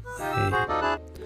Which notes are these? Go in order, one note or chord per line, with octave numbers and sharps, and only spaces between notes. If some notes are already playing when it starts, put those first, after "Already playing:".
B4
D#4 F4 G4
G4 E6
F#4 G#4 C5
D#4 F4 A4 D5 D#5
D4 E4 G#4 A5 F#6